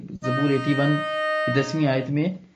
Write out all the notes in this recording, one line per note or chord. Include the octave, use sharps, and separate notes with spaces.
D#4 D#5